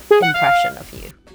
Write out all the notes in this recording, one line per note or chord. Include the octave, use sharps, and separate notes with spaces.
G#4
F#5
F5